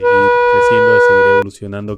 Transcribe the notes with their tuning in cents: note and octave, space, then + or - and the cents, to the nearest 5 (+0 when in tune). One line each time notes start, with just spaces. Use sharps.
B4 -25